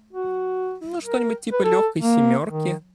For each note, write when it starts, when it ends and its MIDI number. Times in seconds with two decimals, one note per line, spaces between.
0.13 0.75 66
1.05 1.33 70
1.52 1.62 71
1.65 1.87 69
2.02 2.35 58
2.48 2.74 51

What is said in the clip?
Ну, что-нибудь типа легкой семерки.